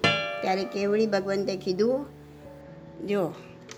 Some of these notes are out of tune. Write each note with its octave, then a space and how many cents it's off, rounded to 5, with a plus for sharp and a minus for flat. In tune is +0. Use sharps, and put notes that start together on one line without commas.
D5 +0 F5 -30 G#5 -25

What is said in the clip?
ત્યારે કેવડી ભગવંતે કીધું, જો,